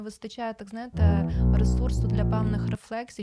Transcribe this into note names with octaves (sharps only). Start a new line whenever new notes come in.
E2
B1
A#1